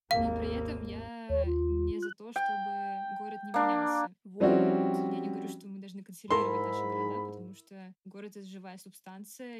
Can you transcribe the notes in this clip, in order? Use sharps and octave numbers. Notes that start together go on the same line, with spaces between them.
G#1 D#2 A#3 F5
D#2 C#5
F4
F#6
G5
A#3 D4
F3 G3 C4 C#4 E4 F#4
G#2 E4 A4 A#4 B5 C6